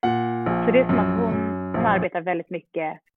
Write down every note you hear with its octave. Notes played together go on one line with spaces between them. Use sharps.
A#2 F#5
A#1
F#2
F#2
A#1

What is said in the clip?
Så det är som att hon, hon arbetar väldigt mycket